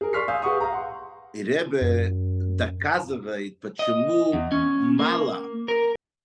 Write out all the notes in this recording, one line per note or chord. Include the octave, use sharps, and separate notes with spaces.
G#4 A#4
D5 C6 C#6 F6 B6 C7
F5 G#5 D#6 E6 G6
G#4 B4 F#5 C#6 D#6
F5 A#5
F#5 C6
F#2
D#5
E2
C#4
A#3
A#4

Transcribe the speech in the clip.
И Ребе доказывает, почему мало